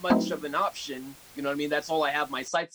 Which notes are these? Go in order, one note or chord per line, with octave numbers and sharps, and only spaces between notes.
F#3 A3 B3 C4 D#4 E4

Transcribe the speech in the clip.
much of an option. You know what I mean? That's all I have my sights